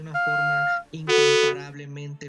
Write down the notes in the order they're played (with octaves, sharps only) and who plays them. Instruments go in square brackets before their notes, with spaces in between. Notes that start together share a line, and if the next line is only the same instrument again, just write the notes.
[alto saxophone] F5
[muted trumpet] B3 [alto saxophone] F#4 [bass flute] A4